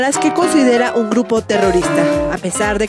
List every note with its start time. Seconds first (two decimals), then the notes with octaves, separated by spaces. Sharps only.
0.14 E3 D#4 G4 F#5
0.42 G#3 C4 D#4 F#4
0.72 F#4 E5
1.52 G#4 A#4 F5
1.82 D3 D#3 F3 D4 E4
2.55 C4